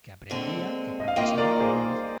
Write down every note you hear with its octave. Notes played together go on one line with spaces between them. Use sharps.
D#2 D3 G#3 C4
D#5
F5
D#3 A#3 F4 D#5 G5
A#4 D5
G#4 C5